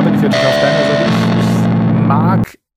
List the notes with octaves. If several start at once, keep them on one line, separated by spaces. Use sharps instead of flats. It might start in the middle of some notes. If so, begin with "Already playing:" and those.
Already playing: D#3 G#3 B3 D4
D5 E5
A#2 F3 A3